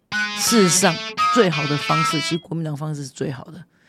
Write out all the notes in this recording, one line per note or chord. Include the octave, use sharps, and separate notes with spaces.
G#3 F#6
F#3 E6
A3
A#3 D#6
A3
A3
A#3 E6
E4